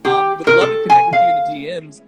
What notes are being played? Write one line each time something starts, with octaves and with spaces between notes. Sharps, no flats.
G4
A#4
A4
G#5
F5